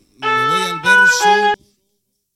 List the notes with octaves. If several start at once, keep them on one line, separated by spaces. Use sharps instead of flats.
A4
B4
G#4